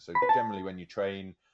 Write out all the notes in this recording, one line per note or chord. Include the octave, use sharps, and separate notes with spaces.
B5
B4
A5